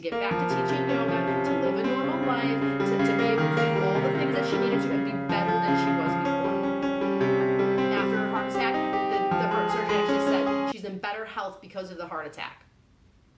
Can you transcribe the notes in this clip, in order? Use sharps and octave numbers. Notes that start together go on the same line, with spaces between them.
A#3
F3
C3
C3
C#4
F3
C3
C#4
G3
C4
C#3
C#3
C#3
C#3
G3
C#3
A#3
D#3
A#3
G3
C3
C3
A#3
G3
C#3
C#3
C#3
F3
F3
C#3
C#3
F3
C#4
G3
C#4
C#4
G3
C3
C3
G3
C4
G3
G3
C4
G4
D#4
G4
G4
F3
G#3
G#4
G#3
C#4
C#4
G#4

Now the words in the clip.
get back to teaching yoga, to live a normal life, to, to be able to do all the things that she needed to and be better than she was before. After her heart attack, the, the heart surgeon actually said she's in better health because of the heart attack.